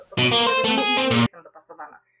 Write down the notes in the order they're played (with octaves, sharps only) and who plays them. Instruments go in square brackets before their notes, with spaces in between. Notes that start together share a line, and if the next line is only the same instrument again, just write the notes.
[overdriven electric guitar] B2
A#3
C5
A3
G#4
C4
A#2